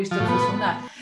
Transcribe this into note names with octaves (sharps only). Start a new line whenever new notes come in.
F3
A2
B3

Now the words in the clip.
isto a funcionar.